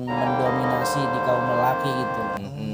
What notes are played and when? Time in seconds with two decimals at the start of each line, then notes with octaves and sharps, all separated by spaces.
0.07 D#2 D3 G3 A#3 A#5
0.17 G#5
0.26 G5
0.45 D#5
0.63 D#5
0.81 C5
1.55 F2 D#3 A#3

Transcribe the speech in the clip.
mendominasi di kaum lelaki gitu